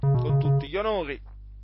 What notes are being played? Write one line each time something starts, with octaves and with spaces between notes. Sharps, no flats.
C#3
B2
C#3
C#3